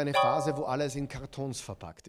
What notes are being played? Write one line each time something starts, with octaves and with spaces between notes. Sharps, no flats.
C#5 D5 G5 B5 C#6 D#6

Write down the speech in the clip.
eine Phase, wo alles in Kartons verpackt